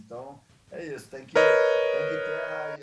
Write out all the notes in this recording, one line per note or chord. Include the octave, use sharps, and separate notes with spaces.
A#4 B4 C#5 D#5